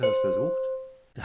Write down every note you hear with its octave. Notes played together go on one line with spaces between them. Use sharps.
C5